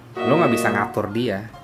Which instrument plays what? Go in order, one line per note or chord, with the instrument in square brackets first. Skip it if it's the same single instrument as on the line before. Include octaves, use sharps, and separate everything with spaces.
[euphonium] A#2 [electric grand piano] F#4 [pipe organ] D#5 [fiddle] E5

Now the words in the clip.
Lo nggak bisa ngatur dia.